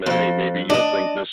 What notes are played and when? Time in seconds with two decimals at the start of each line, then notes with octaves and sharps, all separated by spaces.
0.06 F2
0.70 D4 D#5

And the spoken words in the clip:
that, hey, maybe you'll think this